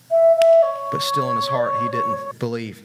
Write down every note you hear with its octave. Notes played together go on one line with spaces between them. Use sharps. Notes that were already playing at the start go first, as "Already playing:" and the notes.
E5
E5
C#5
D5
C#5
C#5
C#5